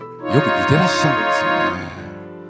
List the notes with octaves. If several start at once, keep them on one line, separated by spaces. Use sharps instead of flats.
D#4 F4 C#5